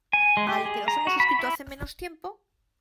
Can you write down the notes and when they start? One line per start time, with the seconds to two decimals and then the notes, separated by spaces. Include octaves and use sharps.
0.13 G#5
0.37 G#3
0.49 G4
0.65 G#4
0.88 A#5
1.07 F#4
1.20 B5
1.39 E4